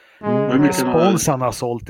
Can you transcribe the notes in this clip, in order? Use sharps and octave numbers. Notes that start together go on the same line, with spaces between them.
G#3
F#3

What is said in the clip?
Mm. Hur mycket spons han har sålt.